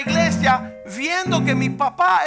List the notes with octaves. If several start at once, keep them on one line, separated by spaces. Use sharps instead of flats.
F#2 F3 A3 C5 D#5
C3 F#3 A3